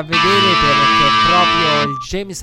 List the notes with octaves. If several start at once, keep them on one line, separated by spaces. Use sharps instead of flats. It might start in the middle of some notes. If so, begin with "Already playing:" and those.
A3 E4 D6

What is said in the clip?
vedere perché è proprio il James